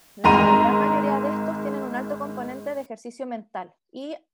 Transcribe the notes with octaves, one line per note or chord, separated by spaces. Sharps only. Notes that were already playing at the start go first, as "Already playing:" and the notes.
G#1 G#3 A#5 C6 D#7